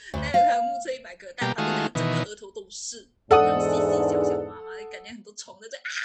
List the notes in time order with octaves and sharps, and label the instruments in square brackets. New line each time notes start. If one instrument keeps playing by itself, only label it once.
[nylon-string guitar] D2
F5
[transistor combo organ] B2 G3 A#3 G4
D#3 G#3 A3 F4 F#4
B2 D#3 E3
[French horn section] E2 G#2 [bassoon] D4 [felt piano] A4 F#5 D#6